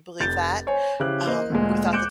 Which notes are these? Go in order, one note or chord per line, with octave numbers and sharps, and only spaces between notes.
F1 G6 A6
C5 C#5 G#5
C#3 E4 G4 C5 F#6
A#3 C5 D#5
D2 A#2 G#3
D6 F#6 G6 C#7 D7 E7